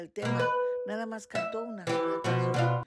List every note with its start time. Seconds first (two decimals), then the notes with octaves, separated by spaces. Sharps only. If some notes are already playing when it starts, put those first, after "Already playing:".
0.22 B2 A#3
0.39 B4
1.35 E5
1.87 E3 G4
2.24 B2 F3 F#4
2.54 B2 D4 F4